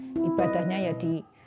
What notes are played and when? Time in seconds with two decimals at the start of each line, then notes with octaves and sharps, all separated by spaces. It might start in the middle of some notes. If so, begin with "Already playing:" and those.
Already playing: C4
0.16 E4
0.38 G3 B4 D#5
0.83 B2